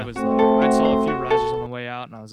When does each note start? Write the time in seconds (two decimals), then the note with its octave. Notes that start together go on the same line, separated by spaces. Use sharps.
0.16 A3 C4 F#4
0.39 A4
0.62 F#4
0.85 C5
1.07 F#4
1.30 A4